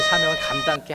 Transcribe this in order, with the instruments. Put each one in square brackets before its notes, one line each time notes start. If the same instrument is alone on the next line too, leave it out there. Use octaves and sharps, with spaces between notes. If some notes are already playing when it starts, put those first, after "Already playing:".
Already playing: [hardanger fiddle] D#5
D#5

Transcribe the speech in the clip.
사명을 감당케